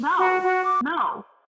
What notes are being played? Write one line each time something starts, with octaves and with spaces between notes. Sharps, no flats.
F#4
F#4
D6